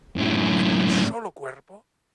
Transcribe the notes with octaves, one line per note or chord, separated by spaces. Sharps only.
F#2 A2